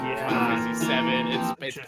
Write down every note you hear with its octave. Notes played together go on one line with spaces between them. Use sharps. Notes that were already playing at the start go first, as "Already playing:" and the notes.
Already playing: A3 C4 F4 A#4
E3 A#3 F4 A#4
E3 A#3 F4 A#4
F3 C4 G4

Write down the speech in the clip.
Yeah. Final Fantasy Seven. It's it's Just...